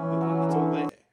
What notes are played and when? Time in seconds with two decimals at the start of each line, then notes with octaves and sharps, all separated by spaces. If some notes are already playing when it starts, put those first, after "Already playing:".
Already playing: E3 C#4
0.21 F#3
0.49 D3